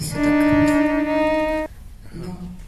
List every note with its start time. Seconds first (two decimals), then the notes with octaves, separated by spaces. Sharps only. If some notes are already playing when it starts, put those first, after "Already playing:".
0.14 D4 D#4
1.07 D#4